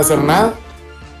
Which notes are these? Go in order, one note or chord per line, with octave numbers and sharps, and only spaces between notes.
D#4
E2 D#3 F#3 A3 C#4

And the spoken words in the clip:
hacer nada.